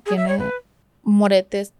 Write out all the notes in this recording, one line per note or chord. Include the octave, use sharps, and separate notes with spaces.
G#4
E5
C#5
B4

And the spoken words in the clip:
tiene moretes,